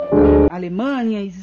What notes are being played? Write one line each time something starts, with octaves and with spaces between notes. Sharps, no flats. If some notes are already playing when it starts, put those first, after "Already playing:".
Already playing: D5
D2 D3 G#3